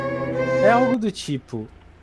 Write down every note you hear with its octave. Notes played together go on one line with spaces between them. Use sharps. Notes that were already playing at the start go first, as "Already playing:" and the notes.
Already playing: E2 C3 E3 C#5
C5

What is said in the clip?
É algo do tipo.